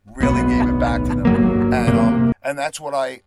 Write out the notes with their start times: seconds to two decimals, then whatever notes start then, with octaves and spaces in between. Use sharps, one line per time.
0.20 D1 B1 B3
1.25 G1 F#3 A#3
1.87 C3 A#3